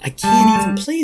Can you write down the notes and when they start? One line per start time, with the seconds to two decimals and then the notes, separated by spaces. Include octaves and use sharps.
0.24 G3 A5
0.40 A3
0.56 G3